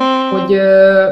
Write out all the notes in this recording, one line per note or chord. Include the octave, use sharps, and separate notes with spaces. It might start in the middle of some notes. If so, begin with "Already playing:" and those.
Already playing: C4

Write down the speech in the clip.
hogy